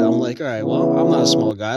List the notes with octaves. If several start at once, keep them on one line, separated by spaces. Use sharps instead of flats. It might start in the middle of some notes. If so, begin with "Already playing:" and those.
Already playing: B2 A#3 C#4 E4
C#3 E3 B3 E4